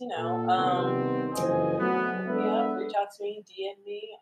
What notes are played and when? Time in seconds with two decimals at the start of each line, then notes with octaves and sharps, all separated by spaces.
0.16 A#2 A4
0.56 C3 D#3 G3 B3 C4
1.34 F#1 F2 E3 C5 D#5 G#5
1.79 F#3 A3 B3
2.27 G#3 B3 D4 A4 B4 E5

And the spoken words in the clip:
You know, um, Mhm. Look me up, reach out to me, DM me.